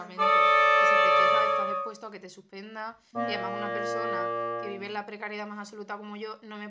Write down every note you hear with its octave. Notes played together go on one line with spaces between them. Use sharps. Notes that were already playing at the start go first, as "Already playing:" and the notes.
A4 C#5 D5 D#6
A#2 A#3